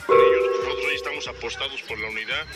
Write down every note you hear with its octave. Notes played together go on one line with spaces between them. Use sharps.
F#4 G4 A#4 B4